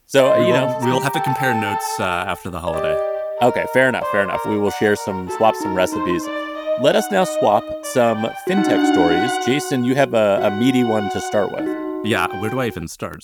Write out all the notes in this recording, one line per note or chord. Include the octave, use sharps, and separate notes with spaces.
C5 D#5
A4
G4 A#5
A4 G5
A5
G5
D5
G4 D#5
A#4
C5 D5
A#4
F#5
A#4
F#4 A4
D#4 A#4
D#4 C5
D5
D#5
F#5
D#5
D5
G5
F#4 F#5
D#4
D4
D#4
F#4
F#4 F#5
D#4
F#4
G5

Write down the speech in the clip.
So We you will, know, we'll have to compare notes uh, after the holiday. Okay, fair enough, fair enough. We will share some swap some recipes. Let us now swap some fintech stories. Jason, you have a, a meaty one to start with. Yeah, where do I even start?